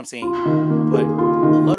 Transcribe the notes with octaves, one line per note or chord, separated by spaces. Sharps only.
F4
D#3
A#3
G#4
F4
D#3